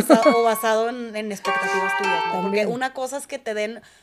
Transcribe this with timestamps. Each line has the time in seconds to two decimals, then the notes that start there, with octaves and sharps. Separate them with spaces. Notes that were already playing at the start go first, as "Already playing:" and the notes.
0.22 C#6
1.45 G4 C#5 A#5
2.04 A4